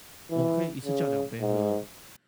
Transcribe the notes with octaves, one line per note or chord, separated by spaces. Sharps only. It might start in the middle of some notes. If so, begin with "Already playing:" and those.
E3
C#3
G#2